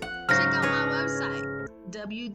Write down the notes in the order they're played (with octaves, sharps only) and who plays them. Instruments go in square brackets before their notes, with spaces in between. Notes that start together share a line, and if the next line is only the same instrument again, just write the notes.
[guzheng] F#5
[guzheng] G#2 C#3 F#3 [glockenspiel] F6 A#6
[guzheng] G#4 B4 C#5